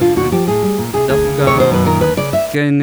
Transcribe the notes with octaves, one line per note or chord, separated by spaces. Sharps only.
D3 F4
D#2 F#4
F3 G4
A2 G#4
G3
A#2
C3 G#4
D2 G#4
C#3
D2
C#5
D#3 C5
F#2 B4
D#3 A#4
D#2 B4
C#3 D5
E5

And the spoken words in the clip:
הזה, זה דווקא כן